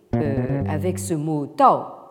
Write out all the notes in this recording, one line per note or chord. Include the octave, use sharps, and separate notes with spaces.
A#2
A2
B2
C#3
G2